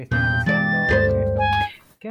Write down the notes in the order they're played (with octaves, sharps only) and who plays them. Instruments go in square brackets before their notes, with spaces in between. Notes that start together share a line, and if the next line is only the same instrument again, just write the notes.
[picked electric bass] E2 A#2 B3 [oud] G2 [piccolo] G6
[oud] G2 D5 [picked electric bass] E3 G#3 [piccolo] A6
[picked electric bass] D2 G2 G#3 [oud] G3 G#4 C5
[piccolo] G#5